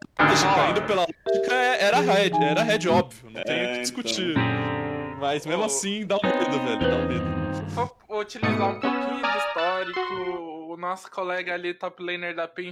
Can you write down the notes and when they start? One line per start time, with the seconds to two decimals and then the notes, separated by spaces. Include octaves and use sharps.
0.19 A1 D2 D3 D#3 F6
1.26 G4 A#4 E5
1.92 F3 G#4
2.32 E3 D#4 G#5
2.88 G2 B2 G#3 B3 F#4
4.36 F#2 A#2 D3 C4 G4 G#4
6.24 B3 C4 D#4 B4 C#5 G#5
6.81 E2 C#4 F4 G#4 B4 C5
7.11 G2 D#3
8.43 G#2 B2 A3 D#6 C#7
8.82 B3 C#4 E6
9.23 D5 G#5 A#5 D#6 F6
9.58 E6 F#6 A6
9.94 F#4 C6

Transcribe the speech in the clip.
lógica, indo pela lógica, é- era Red, era Red, óbvio, não tem o É, que discutir. Mas mesmo Ô. assim, dá um medo, velho, dá um medo. Se for utilizar um pouquinho de histórico, o nosso colega ali, top laner da PEN,